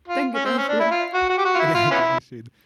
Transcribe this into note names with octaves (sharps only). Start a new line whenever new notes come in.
F4
C#4
C4
C#4
D4
E4
F4
F#4
F#4
G4
F#4
F4
E4
F4
B3 C#4 E4